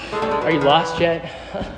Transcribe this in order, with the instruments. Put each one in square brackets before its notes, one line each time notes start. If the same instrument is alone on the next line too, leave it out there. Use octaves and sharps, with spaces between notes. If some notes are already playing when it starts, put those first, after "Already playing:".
[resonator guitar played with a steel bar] G#3 [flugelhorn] A4
[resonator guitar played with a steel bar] G3 A3
G#3
[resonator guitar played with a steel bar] F#3 [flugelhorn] B4
[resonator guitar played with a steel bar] F3
D#3
E3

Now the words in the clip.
are you lost yet?